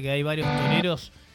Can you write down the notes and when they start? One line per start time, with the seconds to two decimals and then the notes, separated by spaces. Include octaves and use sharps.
0.42 D3 B3 D4
0.61 D3 F3 G#3